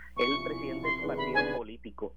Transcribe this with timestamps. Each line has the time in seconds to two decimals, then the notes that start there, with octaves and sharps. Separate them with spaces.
0.16 E2 C#6
0.33 C3 F3
0.50 E2
0.68 C3 F3
0.83 C3 C6
1.01 D#3 G#3 B3 D4
1.18 C3 B5
1.35 D#3 G#3 B3 D4 G#5